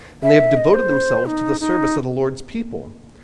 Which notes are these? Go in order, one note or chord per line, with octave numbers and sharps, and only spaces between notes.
E5
D#5
C5
D#4
D#4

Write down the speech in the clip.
and they have devoted themselves to the service of the Lord's people.